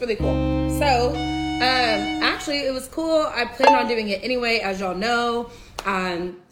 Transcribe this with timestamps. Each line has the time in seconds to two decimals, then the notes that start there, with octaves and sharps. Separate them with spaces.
0.20 C#2 C4 D#4
1.15 F#5
3.64 C#5 A5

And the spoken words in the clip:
really cool. So, um, actually, it was cool. I planned on doing it anyway, as y'all know. Um,